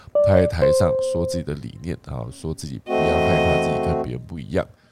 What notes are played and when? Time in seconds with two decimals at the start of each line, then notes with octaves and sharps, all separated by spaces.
0.15 D5
0.62 C5
2.88 E2 A3 C4 F#4 D#5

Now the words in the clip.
他在台上说自己的理念啊，说自己不要害怕自己跟别人不一样。